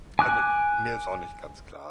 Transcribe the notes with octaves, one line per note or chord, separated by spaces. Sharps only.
G#5 D6 F#6